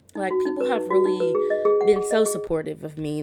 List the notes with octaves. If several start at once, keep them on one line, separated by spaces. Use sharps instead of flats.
D#4
F#4
D#4
B4
D#4
F#4
D#4
B4
G#4
D#5
G#4
F#5
G#4
D#5
G#4